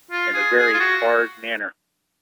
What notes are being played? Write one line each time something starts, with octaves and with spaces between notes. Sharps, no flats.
F4
G#4
G#4
F4
F#4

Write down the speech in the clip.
in a very hard manner.